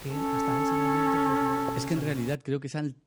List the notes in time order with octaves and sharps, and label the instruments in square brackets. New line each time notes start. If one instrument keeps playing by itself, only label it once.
[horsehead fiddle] C#4 [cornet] A4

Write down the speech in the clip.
que hasta ese momento pues no Es no que en realidad creo que es an-